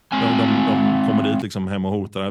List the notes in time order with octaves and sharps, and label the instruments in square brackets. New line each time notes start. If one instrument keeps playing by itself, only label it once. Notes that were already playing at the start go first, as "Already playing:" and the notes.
[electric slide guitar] G#3 C4 G#5